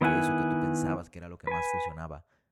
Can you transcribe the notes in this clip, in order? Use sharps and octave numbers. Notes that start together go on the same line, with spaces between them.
D#3 B3 E4 F#5 G#5
B4 G#5